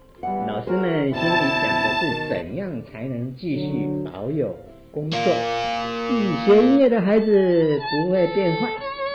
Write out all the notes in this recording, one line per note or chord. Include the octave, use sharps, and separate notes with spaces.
C#2 E3 G3 B3 F#5
B1 F#4 G#4 A#4 C5
D2 B2 C4 E4 A5
B2 D#3
D3 F#3
A#3 F4